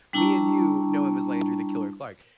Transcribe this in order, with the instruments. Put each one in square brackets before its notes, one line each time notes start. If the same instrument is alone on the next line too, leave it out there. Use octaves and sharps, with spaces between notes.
[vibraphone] G3 D4 E4 A5 A#5 C#6